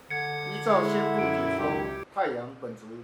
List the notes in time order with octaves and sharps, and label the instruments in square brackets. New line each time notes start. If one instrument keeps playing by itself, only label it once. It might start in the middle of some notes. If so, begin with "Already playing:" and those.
[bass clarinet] D3 [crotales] G#6 C#7
[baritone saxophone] G#3 [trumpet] E4
[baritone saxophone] F#2 [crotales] D7
[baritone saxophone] C#2 [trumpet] G4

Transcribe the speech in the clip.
依照星度解说，太阳本质